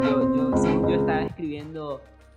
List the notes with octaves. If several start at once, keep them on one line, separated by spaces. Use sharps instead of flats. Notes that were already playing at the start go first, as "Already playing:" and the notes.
Already playing: B2 C4
C4
C#2
C#2